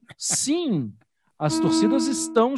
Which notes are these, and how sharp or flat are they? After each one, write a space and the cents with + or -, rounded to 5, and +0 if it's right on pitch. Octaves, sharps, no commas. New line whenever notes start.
A#3 +0 E4 -40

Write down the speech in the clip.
sim, as torcidas estão